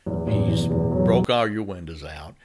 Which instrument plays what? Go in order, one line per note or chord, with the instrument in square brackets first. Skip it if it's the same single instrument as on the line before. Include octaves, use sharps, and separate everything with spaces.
[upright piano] E2 [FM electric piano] G2
[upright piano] E2 [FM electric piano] A2
[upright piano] E2 [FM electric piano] B2
[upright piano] E2
F#3